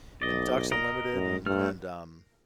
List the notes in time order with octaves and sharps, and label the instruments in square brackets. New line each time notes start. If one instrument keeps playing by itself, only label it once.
[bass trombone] B1 [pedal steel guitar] D5 D#5
[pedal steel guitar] A#4 D#5
[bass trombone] F#2
[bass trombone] G2 [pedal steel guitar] A3 F6